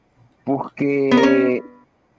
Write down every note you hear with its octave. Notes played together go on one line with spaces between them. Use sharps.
B3
A#4
C#4